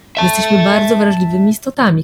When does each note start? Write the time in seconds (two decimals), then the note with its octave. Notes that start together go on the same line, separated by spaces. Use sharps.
0.17 E5 A5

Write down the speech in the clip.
My jesteśmy bardzo wrażliwymi istotami.